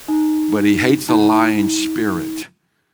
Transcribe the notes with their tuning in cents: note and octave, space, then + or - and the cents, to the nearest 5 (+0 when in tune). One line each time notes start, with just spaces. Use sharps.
D#4 -10
D#4 +40